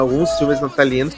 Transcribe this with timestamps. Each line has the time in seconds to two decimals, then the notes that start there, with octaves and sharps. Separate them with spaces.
0.21 E5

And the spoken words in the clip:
alguns filmes natalinos.